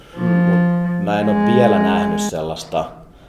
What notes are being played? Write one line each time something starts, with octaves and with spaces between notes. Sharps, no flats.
F3
G#3